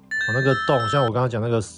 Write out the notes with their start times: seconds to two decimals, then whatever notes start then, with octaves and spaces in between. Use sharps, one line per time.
0.11 A6
0.21 G6
0.51 E6
0.80 E6